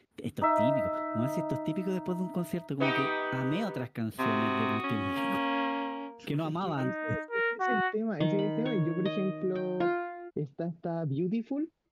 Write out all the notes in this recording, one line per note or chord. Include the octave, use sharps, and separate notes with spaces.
D#4 E5
B3 D#4 G4
C3 F#4 D#6
C#4
A#3
D#4
A#4
F#4
D#3
B5
C#5
D#5
G5
F4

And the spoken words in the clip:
esto es típico, como si esto es típico después de un concierto, como que amé otras canciones del último disco que no amaba antes. Ese, es el tema, ese es el tema. Yo, por ejemplo, está esta Beautiful,